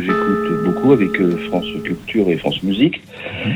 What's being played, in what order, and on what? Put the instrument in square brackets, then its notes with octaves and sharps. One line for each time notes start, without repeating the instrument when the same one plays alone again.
[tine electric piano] A3 G#4 D#6 E6 A6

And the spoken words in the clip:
j'écoute beaucoup avec euh, France Culture et France Musique.